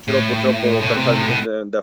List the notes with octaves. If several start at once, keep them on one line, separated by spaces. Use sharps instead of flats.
A2
B2
C3
A2
B2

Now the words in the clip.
ce l'ho purtroppo farvi, da